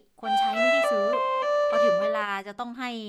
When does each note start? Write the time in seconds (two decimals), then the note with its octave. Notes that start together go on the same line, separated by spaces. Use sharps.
0.25 G5
0.54 E5
0.84 D5
1.13 C5
1.42 D5
1.71 D5